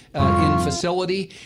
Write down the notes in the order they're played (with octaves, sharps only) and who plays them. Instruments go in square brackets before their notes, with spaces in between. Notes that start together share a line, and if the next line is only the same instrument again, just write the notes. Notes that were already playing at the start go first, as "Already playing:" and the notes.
[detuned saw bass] F2 [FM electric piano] G#2 G3 [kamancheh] F4 [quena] C#6